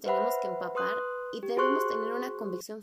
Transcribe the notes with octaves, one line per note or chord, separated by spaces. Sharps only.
B4 C5 E5 F#5 B5
B4 C6 D#6 F#6
G4
F#4 G#4 C5 C6 C#6 F#6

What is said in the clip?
tenemos que empapar y debemos tener una convicción